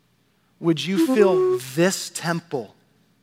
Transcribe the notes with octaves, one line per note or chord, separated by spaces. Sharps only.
E4
C4
F#4